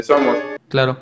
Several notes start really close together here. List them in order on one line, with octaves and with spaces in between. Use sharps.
G#4 D4 C#5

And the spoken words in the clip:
somos, claro.